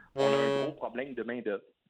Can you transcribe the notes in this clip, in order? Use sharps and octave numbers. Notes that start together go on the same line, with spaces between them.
C#3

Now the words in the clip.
on a un gros problème de main-d'œuvre.